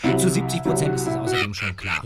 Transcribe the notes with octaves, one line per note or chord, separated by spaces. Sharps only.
C2 C3 F#3 E4
C2 C3 F#3 E4
F#4
E4
F#4